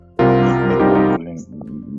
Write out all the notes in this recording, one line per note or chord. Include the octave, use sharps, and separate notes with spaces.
C2 C3 G3 F4 A#4
A#4
C2 C3 G3 D#4 G4
D#4